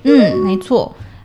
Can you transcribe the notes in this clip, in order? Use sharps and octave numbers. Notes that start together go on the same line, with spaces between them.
A#4
D#5
F#4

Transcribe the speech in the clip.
嗯，没错。